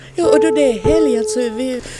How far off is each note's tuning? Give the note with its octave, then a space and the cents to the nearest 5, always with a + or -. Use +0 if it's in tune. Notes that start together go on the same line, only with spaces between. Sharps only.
A4 -15
A4 -40